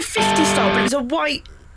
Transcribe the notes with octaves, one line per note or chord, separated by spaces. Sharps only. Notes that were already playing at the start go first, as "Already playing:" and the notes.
G3 A4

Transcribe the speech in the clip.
dress? 50s style, but it was a white.